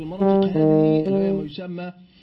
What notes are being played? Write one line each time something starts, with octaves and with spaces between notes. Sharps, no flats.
G3
D#3
G3